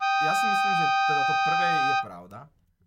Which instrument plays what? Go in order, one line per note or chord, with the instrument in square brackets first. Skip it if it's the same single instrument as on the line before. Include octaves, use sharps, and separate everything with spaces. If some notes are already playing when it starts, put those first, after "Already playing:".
[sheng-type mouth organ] G5 D#6